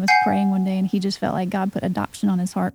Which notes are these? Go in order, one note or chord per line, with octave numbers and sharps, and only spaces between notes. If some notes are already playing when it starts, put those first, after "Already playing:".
F#5 G#5 G6 C7